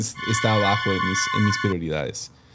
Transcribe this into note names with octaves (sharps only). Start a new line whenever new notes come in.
C6 C#6 F#6 A6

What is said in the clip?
está abajo de mis, en mis prioridades.